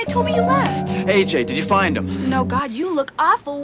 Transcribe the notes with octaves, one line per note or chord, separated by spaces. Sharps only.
F#2 D5
D#5
F#2
F5
D3 F#5
F#3 G5
G2
D#3
D#3
G2
F#2
C#3
G3
F#2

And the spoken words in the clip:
They told me you left. AJ, did you find him? No, God, you look awful.